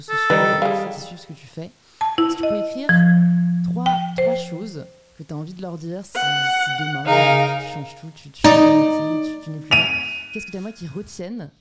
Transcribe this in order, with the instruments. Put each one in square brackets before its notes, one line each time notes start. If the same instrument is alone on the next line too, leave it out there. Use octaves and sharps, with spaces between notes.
[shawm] A4
[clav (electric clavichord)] D#3 G3 D#4 [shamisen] B4
[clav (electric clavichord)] G3 [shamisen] G#4 F5
[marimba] A5
E4
D#5
F3
G5
C5
[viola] F#5
[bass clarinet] C#3 [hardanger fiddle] D#4 A#4 [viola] F5
[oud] D#4 [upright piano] D5
[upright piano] D#7 F7